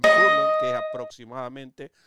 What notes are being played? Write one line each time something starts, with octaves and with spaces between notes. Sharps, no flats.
D#5